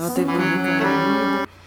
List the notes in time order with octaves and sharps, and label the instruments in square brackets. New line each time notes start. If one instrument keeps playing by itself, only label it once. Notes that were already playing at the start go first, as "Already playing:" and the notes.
[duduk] B3
C#4
[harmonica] E3
F#3
F#3
A3
G3